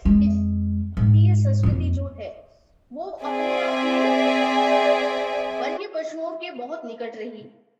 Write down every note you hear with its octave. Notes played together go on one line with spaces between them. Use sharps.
F2 G#3
G#2
F2 A#3
C4 G#4 D5 E5 G#5